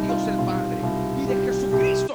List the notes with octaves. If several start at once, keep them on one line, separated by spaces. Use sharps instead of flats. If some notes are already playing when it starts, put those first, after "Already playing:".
Already playing: C2 G3 D#4
F4
B2 F4
C2 F4
G3 G4
C2 G4